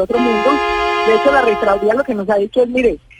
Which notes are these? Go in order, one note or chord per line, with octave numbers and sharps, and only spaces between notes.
F4 G#4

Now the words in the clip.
otro mundo. De hecho, la registraduría lo que nos ha dicho es, mire,